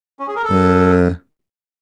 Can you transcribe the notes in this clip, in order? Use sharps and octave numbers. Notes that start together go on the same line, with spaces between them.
C#4
G#4
A#4
A4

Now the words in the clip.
Yy...